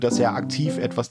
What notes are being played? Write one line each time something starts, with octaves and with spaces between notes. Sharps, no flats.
G#2 G3 B3 D4
C3
F3 C4